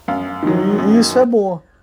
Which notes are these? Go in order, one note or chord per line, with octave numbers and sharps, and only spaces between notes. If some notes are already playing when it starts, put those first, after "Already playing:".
F#2 F5
D#3 F#3
F#2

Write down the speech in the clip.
E, e, isso é bom.